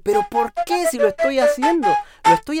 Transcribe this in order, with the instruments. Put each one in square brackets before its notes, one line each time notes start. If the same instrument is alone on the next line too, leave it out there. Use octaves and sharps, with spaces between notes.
[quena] G#5
G#5
F5
G#5
E5
D5
E5
D5
A5
G#5
A5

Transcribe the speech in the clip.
pero ¿por qué si lo estoy haciendo? Lo estoy